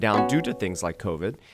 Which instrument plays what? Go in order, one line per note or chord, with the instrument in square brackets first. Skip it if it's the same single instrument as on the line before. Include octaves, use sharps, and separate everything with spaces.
[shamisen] B3 C#4 F#4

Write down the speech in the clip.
down due to things like COVID,